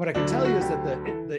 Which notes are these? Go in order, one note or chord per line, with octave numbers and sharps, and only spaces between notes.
D2 D3 F#3 D4
E4
F#4
D2 D3 F#3 G4
E3 A4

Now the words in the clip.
what I can tell you is that the the